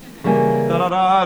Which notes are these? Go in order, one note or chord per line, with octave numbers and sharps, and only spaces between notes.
C#3 E3 G3 A#3 F5 G#5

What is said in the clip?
Da da da